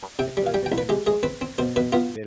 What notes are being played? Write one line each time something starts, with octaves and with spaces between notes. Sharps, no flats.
C3 G5
G3
F5
G3 G5
G5
C2
B4
G#3 G4
G#3 G#4
C4 B4
C4
B2 C5
B2 B4
B3 F4